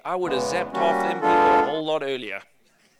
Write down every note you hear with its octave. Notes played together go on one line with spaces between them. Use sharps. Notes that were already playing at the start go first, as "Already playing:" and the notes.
E2 C#3 E3 G#3 B3
G3 A#3 C#4 F#4
G#3 B3 D4 F4 A4